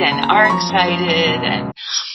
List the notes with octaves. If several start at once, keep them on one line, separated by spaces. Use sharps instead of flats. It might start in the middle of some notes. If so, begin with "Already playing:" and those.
Already playing: D#2 C#3
D#2 B5
A#5
F#3 G#5 B5
B5
F3 A#5 C#6
F#2
F3
F#2
B2
C#2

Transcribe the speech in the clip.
and are excited and